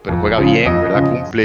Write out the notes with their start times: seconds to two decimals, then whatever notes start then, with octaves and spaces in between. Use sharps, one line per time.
0.09 F2
0.38 C#3 F3
0.65 F2 D#5
0.94 C#3 F3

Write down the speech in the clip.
pero juega bien, ¿verdad? Cumple.